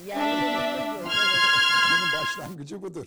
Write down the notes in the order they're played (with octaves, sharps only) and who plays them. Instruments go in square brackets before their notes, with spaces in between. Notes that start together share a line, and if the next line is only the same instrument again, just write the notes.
[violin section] D4 E5
C6 F6 G#6